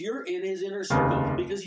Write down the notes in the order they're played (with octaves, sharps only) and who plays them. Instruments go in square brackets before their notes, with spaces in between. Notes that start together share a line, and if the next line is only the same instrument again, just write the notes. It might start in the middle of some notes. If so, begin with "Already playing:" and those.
[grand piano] F1 D#2 C#3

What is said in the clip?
you're in his inner circle because